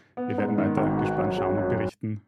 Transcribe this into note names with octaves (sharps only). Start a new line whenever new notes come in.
B3
G#2
D#3
G#1
F#4
F#3
F#3
F#2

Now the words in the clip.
Wir werden weiter gespannt schauen und berichten.